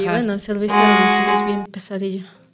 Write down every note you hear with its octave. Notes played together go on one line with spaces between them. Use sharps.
G#3 F#4